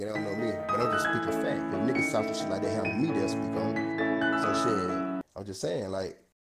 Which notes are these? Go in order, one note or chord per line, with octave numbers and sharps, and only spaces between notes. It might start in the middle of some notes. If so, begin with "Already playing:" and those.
D#3 B6
A3 D#4
D#3
D#6
A3 D#4 E6
F#6
E3 G#6
A3 C#4 E4
E3
A3 C#4 E4
D#3 C#7
A3 E4
D#3
A3 E4
A2 D#7
E3 A3 C#4
A2
E3 A3 C#4
E3 B6
A3 C#4 E4 A6
E3 F#6
E6
A3 C#4 E4 D#6
E6
F#3
C#4 E4